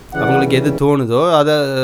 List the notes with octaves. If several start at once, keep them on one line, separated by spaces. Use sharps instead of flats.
C#3 E3 G3 D5 F#5